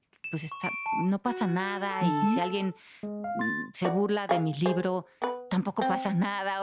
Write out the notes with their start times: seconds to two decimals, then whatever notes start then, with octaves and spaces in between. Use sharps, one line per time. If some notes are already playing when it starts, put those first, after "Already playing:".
0.24 E7
0.52 C#6
0.64 D7
0.86 A5
1.25 F#4
1.90 A4
3.03 G#3
3.24 F5
3.39 C6 A6
3.85 F#4 D5
4.29 G#4 F5
4.66 G#4 C5
5.22 B3 B4
5.81 C4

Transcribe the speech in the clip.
pues está, no pasa nada. Y si alguien mm, se burla de mi libro, tampoco pasa nada.